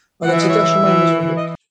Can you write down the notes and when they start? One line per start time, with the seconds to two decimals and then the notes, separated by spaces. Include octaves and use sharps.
0.24 E3 F#5
0.33 E5
0.41 D#5
0.49 C#5 E5
0.84 E3
1.38 D#5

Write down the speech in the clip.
але це те, що маємо зробити.